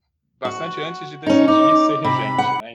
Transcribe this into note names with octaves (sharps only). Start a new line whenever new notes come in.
F#4
C#4 D#4
D#4 D6
C3 B5
F#5